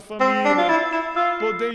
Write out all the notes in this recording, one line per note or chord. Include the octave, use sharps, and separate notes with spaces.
C4 E6
D4 C7
F4
E4 A6
E4 E7
F4 E6
C7